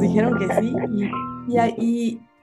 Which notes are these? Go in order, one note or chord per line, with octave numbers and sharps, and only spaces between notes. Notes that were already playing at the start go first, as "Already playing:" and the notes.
Already playing: F2 C3 F3 A3
D6 F6
E2 B2 B3
C6 E6
A2 F3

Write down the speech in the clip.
dijeron que sí y, y,